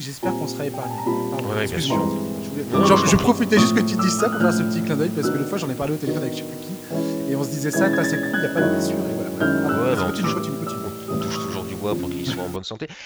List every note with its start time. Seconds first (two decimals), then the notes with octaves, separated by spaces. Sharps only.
0.23 A#2 G3 C4 F4 G#5 A#5
0.73 G5
0.82 G#5
0.91 A5
0.98 A#5
1.06 A#2 G3 C4 F4 A5 B5
1.90 G2 E3 G#3 C4 E4 A#5 C6
2.73 G2 E3 G#3 C4 E4 D6
2.83 C#6
2.92 C6 D6
3.57 A2 F3 A3 C#6 D#6
3.98 D6 E6
4.19 D#6 F6
4.32 F#6
4.40 A2 F3 A3 F6 G6
5.23 D#3 F#3 B3 D4 E6 F#6
6.07 D#3 F#3 B3 D4
6.90 E3 G#3 C#4 E4
7.73 E3 G#3 C#4 E4 G#6
7.84 A6
7.93 G#6
8.04 A6
8.13 G#6
8.23 A6
8.33 F#6 G#6
8.57 F#2 D#3 G#3 C#4 E4 F#6 G#6
9.40 F#2 D#3 G#3 C#4 E4 F6 G6
9.69 E6 F#6
9.97 D#6 F6
10.24 A2 E3 G3 D6 E6
10.66 D6 E6
11.08 A2 E3 G3 D#6
11.21 E6
11.34 C#6 D#6
11.91 F2 C#3 F3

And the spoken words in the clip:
J'espère qu'on sera épargné. Pardon, excuse-moi. Je, profitais juste que tu dises ça pour faire ce petit clin d'œil parce que l'autre fois j'en ai parlé au téléphone avec je sais plus qui et on se disait ça, c'est cool, il n'y a pas de blessure et voilà, bref. Pardon. Bah, continue, continue, continue, on, touche toujours du bois pour qu'ils soient en bonne santé.